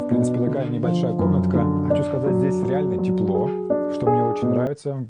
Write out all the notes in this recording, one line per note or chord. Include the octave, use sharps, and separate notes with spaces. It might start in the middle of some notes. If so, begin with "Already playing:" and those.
Already playing: B3 D4
B2
D3
F3
F#2
D3
D4
F#3
F#3
F#3
G#4
D4
G#4
B2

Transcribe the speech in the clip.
в принципе, такая небольшая комнатка. Хочу сказать, здесь реально тепло что мне очень нравится.